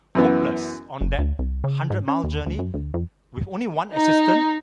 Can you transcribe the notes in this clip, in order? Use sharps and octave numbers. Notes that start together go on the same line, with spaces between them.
F#2 E3 B3
F#1
D2
C2
C#3
G#2
C#4
D#2
D2
F#2
D2
F2
D#4